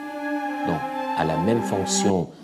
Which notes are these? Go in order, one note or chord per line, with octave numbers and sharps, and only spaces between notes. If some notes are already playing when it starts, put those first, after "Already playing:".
Already playing: D4 G#5
C4
A5
G3 G#5